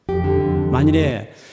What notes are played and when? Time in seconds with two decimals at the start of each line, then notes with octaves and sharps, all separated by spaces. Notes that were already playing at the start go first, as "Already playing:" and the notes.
0.09 F2 G4
0.24 D3
0.40 F2
0.56 F2
0.72 F2
0.88 A3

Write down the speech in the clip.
만일에